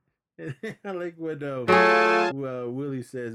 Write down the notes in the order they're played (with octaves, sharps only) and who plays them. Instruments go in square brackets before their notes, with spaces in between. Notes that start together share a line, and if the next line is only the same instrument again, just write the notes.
[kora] F#3 G#4 [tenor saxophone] A3 [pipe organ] F4 G#5 A5